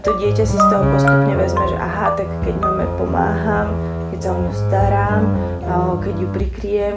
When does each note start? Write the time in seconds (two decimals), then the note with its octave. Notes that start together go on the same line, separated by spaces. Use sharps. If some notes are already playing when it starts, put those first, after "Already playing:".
0.22 G#2
0.50 G3
0.79 C#3
1.36 F2
1.64 E2
2.22 E2
2.78 F2
3.07 E2
3.64 E2
4.21 F2
4.50 G#2
5.07 G2
5.36 F2
5.64 E2
5.92 G2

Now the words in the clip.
to dieťa si z toho postupne vezme, že aha, tak keď máme pomáham, keď sa o ňu starám, o, keď ju prikriem,